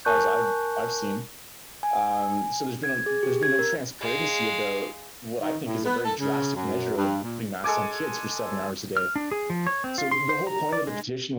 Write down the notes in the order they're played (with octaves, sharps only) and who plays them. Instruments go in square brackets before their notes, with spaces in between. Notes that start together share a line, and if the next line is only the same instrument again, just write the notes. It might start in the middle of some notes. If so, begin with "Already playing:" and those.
[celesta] A#4 G#5 A5 C#6 F#6 G6
[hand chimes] G#5
G#6
G#4
G4
G#6
A#4
[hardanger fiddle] G#3 F5
[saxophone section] D#3
A2
B3
A4
C#3
F#2
G2
A#2
[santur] G#3 A4 G#5 D6
[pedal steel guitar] F6
D4
G#4
F3
C#5
C4
F4
C6
C5
A#5
D5
G#3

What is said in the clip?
far as I've I've seen. Um, so there's been there's been no transparency about what I think is a very drastic measure of putting masks on kids for seven hours a day. So the whole point of the petition